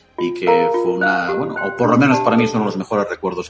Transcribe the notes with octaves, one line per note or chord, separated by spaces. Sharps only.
F4
A#4 F5 A#5
F4
C5 F5
G4
C5 G5 C6
D4
G4 D5 A5
A4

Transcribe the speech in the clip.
y que fue una, bueno, o por lo menos para mí son los mejores recuerdos